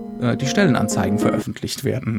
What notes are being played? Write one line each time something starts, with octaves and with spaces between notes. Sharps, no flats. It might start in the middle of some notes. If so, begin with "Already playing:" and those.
Already playing: G#3 A#3
A#3
C4
A#3
A#3
G#3
A#3
D#4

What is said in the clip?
äh, die Stellenanzeigen veröffentlicht werden.